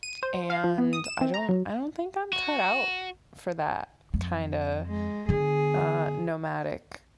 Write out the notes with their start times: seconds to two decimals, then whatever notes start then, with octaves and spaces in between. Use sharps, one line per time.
0.03 D#7
0.23 C5
0.50 F5
0.64 F3
0.78 B3
0.93 D#6
1.06 E7
1.21 C4
1.34 A#5
1.49 F#3
2.33 F#4
4.14 F2
4.87 G#3
5.29 D3 B3 G#4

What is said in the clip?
and I don't I don't think I'm cut out for that kind of uh, nomadic